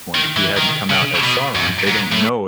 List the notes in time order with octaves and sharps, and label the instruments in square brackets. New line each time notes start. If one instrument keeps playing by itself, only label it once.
[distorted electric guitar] D#3
E3
D#3
C#3
B2
F#2
G#2
A2